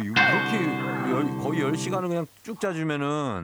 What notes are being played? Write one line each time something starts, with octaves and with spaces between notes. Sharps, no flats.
C2 D3 F#4 C5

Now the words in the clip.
유- 이렇게 열- 거의 10시간을 그냥 쭉 자주면은